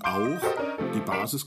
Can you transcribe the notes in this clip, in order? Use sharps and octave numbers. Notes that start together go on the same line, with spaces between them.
F5 C6 D6 G6 D7 E7
D#5
F#4 G4 A4 A#4 C5 D#5
C#4 D4 A#4 D#5
C3 F3 A3 A4
G3 C#4 A#4 B6 D7 E7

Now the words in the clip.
auch die Basis